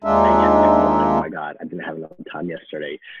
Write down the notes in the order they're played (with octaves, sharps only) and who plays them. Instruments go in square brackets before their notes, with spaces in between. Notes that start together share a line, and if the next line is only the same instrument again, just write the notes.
[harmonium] D#2 G#3 D4 D#4 F4 E5